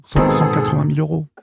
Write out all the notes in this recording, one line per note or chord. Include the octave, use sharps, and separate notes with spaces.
G#2 B2 D#3 B3 C4 D#4 G#4 A4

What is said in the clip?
180 000 euros.